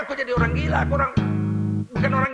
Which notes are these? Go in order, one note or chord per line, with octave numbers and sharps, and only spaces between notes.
D#2 C#3 E3
G#2 D#3 F#3
G#2 D#3 F#3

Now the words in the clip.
aku jadi orang gila? Aku orang bukan orang